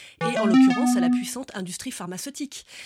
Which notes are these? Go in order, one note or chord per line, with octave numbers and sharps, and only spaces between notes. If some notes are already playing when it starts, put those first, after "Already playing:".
E3
A3
C4
B3